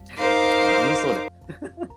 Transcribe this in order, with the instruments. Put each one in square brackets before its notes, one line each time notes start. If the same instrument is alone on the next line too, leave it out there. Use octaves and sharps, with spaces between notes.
[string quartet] D#4 A#4 C5 F5 D6